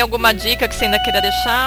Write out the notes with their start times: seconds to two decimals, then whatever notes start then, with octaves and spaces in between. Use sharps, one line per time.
0.19 A2 F#3 A3 F#4
0.39 E5
0.60 E5
0.80 F#5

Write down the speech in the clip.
alguma dica que você ainda queira deixar?